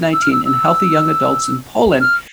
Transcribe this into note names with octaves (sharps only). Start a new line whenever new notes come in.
E6
F6
E6
E6
F6